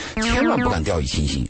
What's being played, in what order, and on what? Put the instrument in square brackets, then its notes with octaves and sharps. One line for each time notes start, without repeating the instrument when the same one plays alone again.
[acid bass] A3
A#3
B3
A#3
B3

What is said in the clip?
千万不敢掉以轻心。